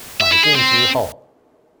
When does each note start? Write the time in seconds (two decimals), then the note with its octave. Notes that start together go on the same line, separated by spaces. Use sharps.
0.21 E5
0.32 E4
0.43 G#4
0.55 C4